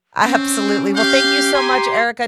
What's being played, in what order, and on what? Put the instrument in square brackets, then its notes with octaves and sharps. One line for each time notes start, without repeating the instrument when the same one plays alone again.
[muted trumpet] C4 [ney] C#4
[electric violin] G4 [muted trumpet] F5 [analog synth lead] G6
[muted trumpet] G#5 [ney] A#5 [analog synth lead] C6